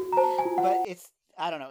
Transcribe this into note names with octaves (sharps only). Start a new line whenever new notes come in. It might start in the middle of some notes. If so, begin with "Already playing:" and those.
Already playing: F#4
A#5
C5 A5
G#5
F4
F#5